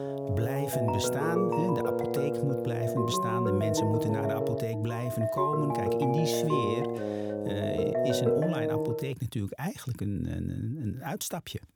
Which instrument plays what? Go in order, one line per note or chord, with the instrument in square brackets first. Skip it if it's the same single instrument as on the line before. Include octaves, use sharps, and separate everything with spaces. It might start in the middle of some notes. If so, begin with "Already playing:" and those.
Already playing: [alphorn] C#3
[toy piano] E5
E5
B4
G#5
[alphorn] B2 [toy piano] E5
[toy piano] A#5
B4
[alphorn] A#2 [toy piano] G#4
[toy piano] G#4
A#5
B5
B4
F#5
B4
B4
B4
D#4
E5
F#4
[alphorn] F#3 [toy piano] F#4
[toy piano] F#4
B4
[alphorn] D#3 [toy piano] E5
[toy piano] E4
A#4
[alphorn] C#3 [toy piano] E4
[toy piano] E5
A#4
E5
D#4
F#4
E5
E5
F#4
[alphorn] A#2 [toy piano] A#4
[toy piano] G#5
A#4
G#5
D#5
D#5
[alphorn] A#2 [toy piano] F#4
[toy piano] F#4
F#5
[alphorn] G#2 [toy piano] C#5
[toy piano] F#5
C#5
E4
E5
A#4
[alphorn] B2 [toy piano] E5
[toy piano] C#5
A#4
[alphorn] D#3 [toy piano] D#5
[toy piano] D#5
E4
A#4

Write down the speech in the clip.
blijven bestaan. De apotheek moet blijven bestaan. De mensen moeten naar de apotheek blijven komen. Kijk, in die sfeer uh, is een online apotheek natuurlijk eigenlijk een, een, een uitstapje.